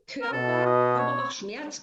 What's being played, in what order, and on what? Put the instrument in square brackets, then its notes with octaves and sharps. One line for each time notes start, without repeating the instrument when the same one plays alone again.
[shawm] A#4
[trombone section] B2 [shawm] A4
[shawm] D#5
C#5